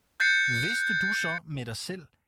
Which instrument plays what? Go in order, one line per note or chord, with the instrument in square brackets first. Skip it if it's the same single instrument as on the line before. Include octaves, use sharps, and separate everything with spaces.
[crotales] F#6 G6 A6 C7 C#7